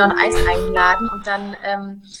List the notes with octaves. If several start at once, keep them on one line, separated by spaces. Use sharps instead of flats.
F4
A4
E6